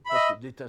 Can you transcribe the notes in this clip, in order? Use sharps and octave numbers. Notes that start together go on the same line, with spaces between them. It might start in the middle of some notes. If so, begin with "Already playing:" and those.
D#5 E5 B5